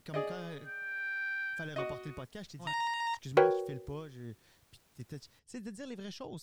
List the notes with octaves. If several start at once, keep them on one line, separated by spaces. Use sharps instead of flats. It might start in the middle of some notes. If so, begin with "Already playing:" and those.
G#4 D5 D#5
G5
F#4 D#5
A#5
F#4 A#4 B4 C#5 G5